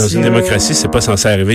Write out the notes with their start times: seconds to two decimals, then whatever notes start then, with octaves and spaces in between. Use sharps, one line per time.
0.16 F#3
0.51 D#2 A3 D#4